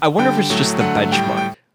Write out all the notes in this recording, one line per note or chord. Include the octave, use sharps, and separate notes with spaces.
D3 G3 G5
A2 F#3 A3
D3 F#3 A3 F#5
A2 G3 G5
G5